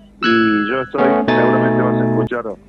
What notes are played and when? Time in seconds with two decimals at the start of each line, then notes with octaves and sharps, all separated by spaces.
0.23 E6 F#6 G#6
0.98 A3 B3 C#4
1.28 B2 A3 D#4 G#5 A6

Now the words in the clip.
y yo estoy, seguramente vas a escuchar